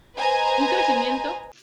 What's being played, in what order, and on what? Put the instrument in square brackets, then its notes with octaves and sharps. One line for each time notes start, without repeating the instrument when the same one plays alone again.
[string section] B4 C5 D#5 G#5 A#5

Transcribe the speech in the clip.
un crecimiento